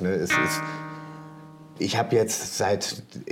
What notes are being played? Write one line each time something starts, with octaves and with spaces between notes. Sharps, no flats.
D#3 D4 D#4